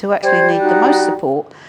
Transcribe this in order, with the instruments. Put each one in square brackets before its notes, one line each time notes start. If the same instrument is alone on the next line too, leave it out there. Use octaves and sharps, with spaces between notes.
[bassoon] G3 [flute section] C5 G#6
[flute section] D#4 F#4 F#6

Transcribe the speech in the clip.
who actually need the most support